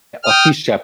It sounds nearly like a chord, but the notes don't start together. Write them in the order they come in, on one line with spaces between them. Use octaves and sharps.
F6 D#6 G5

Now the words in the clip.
a kisebb